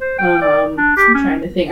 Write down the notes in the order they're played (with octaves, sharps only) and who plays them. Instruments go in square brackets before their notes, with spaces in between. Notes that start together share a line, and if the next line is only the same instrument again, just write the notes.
[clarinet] C5
G5
D5
D4
G4
C#4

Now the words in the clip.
Um, I'm trying to think.